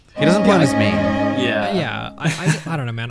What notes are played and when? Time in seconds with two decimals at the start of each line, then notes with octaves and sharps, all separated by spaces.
0.16 G#2 C#4 D#5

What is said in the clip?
He doesn't play Yeah, on his main. Yeah. yeah, I, I, I don't know, man.